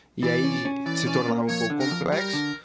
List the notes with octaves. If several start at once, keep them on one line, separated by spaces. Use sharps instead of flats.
E3 D5
C#4
C#4
E3 D5
C#4
A#3
F2 C#5
D3
A#4
F2
G3 A#4
D3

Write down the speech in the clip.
e aí se tornava um pouco complexo,